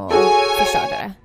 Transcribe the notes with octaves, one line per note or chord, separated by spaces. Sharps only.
F#4 G#4 A4 C#5 G#5